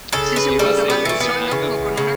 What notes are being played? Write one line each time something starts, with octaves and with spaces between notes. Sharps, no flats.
C#3 A4
B4
G3 A4
B3
E3 A3
B3
C#3
C#3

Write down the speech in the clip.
Sí, se ocultaba del sol, ¿no? Como con una